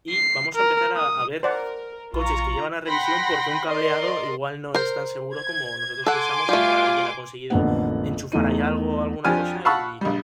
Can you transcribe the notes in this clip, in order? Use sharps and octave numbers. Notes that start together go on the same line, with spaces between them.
C7
A#4
D#6
A#4 C5 D5 F#5
A#1 F4 A#5 C#6
F#5 G5 B5 C6 A#6
A#4 D5 D#5 C6
A#4 C5
G#6
A4 F#5 G#5 C6 D6
G3 A3 F4
A1 F2 D3 A#3 B3 F#5
E2 A3 D#4 D#7
F2 F3 D4 G4 G#5 F6
F5 F#5 A5 B5 C#6 E6
A#1 G3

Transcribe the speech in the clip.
Y vamos a empezar a, a ver coches que llevan a revisión porque un cableado igual no es tan seguro como nosotros pensamos, igual alguien ha conseguido enchufar ahí algo o alguna cosa y,